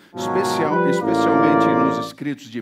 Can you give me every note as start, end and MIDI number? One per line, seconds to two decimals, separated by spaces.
0.15 0.65 44
0.15 0.65 47
0.15 0.65 51
0.15 0.65 53
0.15 0.65 54
0.70 0.95 53
0.70 0.95 55
0.70 0.95 71
1.01 2.05 33
1.01 2.05 52
1.01 2.05 58
1.01 2.05 65
1.01 2.05 74